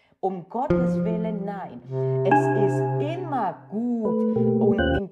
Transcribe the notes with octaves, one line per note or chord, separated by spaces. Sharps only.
F3
C3
D4
A3 B4
B2 A3 A#3 G4
D#2 C#4 F4 C5 G5 F#6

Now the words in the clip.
Um Gottes Willen, nein. Es ist immer gut und in